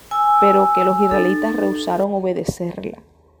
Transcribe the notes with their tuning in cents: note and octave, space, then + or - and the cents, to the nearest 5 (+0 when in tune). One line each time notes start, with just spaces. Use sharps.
G#5 +0 E6 +0
D#4 -45 A4 +0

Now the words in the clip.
pero que los israelitas rehusaron obedecerla.